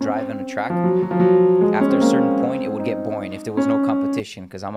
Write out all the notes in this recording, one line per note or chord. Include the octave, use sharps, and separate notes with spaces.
C#4
C4
F3
F#3
F#3
F3
F#3
G#3
C#4
C4
A#3
C4
D#4
C#4